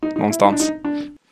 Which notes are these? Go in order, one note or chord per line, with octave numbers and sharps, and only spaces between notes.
D#4
D#4
E4
D#4
D4
D#4
D4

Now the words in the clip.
Någonstans.